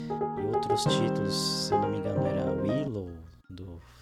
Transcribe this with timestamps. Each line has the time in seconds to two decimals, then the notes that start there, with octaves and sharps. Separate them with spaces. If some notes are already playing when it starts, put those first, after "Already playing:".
Already playing: D#3 A#3
0.10 G#4
0.21 G#4
0.37 G4
0.53 G#4
0.70 G#4
0.86 D#3 G3 C4 C5
1.72 G#4
1.83 A#4
2.05 D5
2.15 C3 D#3 G3 C4 C5
2.25 D5
2.37 C5
2.47 A#4
2.58 C5
2.69 D#5